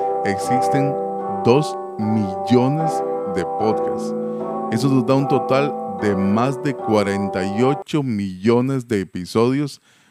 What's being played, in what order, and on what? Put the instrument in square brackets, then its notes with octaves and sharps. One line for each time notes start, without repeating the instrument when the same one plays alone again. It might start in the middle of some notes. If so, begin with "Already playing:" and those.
Already playing: [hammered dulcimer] C3 E3 G3 C4
G2 E3 G3 C4
G3 D4 F#4 A4
D3 G3 D4
E3 G3 C4 E4
A2 E3 B3 F#4
C3 F#3 A3 E4
E3 A3 C4
F#3 B3 D4
G3 D4 F#4
D3 G3